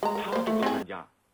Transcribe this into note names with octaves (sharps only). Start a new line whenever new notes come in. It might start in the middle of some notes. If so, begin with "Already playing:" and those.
G#3 A#5
A#4
A#3 C5
A3
C4 E4 G#4